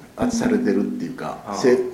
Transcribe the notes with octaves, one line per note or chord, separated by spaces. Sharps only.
B3
A#3
B3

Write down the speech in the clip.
圧されてるっていうかああ。征,、